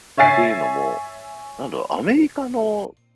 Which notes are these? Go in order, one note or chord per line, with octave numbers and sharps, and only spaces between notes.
C#5 E5 G#5 A6 C7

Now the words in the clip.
ていうのも、なんだろう、アメリカの